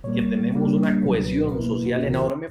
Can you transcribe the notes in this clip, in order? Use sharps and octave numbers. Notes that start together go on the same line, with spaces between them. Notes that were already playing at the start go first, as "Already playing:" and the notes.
A#2 G3 A#3 C#5
C#3 G3 A#3 D4
C#2 B2 F#3 B4
A#4
E2 B2 A#3 E4 B4
F#4
G4
C#2 C#3 E3 A#4